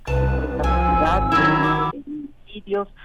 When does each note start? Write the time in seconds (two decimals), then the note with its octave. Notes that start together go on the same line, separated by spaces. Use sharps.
0.07 C2 B4 A5
0.64 F3 G#5 E6
0.92 G#1
1.32 D#3 F#3 E4
1.62 D6